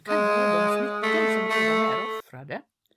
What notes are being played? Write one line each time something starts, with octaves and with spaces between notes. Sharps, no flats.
G#3
A3
A3